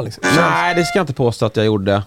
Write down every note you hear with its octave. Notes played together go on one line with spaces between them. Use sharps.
F#2 D5
F5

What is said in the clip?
Liksom? Nej, det ska jag inte påstå att jag gjorde.